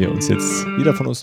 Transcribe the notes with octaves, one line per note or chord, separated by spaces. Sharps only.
D3
D3
G3
G3
G3
G3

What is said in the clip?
wir uns jetzt jeder von uns